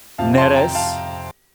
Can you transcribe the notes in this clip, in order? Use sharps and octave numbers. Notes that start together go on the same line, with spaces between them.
F2 C3 F3 F5 A5
A5 C6
G5 A#5
F5 A5